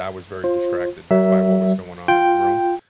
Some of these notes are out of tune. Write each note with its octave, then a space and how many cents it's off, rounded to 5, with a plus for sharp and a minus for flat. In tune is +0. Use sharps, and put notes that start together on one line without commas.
F4 +0 C5 +25
F#3 +35 A#4 +0 E5 +0
F4 +0 G5 +0